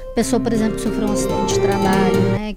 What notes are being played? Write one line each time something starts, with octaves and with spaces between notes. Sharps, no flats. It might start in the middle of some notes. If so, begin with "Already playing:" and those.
Already playing: C5
C3
G3 A#3
C3 A#4
C5
G3 A#3
A4
A#2 G4
A4
G3 A#3
A#4
A#2 A#4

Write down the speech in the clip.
Pessoa, por exemplo, que sofreu um acidente de trabalho, né?